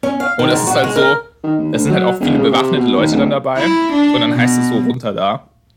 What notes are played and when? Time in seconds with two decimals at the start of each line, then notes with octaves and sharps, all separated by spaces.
0.03 C#4
0.20 F5
0.39 D#3
0.50 G#2
0.67 F#4
0.84 G#3
0.96 A#4
1.44 D#3
1.59 D#2
1.73 D2
1.90 F#3
2.20 E1
2.39 C#3
2.51 C3
2.76 B2
2.97 D#2
3.11 D1
3.57 E4
3.93 D4
4.32 B2